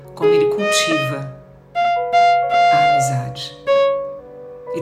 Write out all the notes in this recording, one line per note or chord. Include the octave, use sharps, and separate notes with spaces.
G#4
D#5
F5
F5
F5
C#5